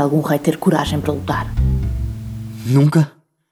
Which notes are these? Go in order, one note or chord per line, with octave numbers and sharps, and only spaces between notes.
F#2
D1
C2
A2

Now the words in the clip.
algum rei ter coragem para lutar? Nunca.